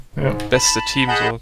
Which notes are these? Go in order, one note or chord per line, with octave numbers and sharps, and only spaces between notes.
G#2
A5 B5
G#4 D#5 F#5 A5 B5 G6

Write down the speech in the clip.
Ja. beste Team so